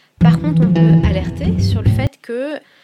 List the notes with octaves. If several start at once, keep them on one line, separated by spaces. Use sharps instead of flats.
E3
F3
E3
D3
E2
F2
G2
G2
A2